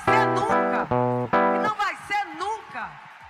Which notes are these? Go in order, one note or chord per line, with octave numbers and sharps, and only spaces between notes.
B2 E4 G4
G3 B3 E4
B2
G3 B3 E4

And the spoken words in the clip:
ser nunca. E não vai ser nunca.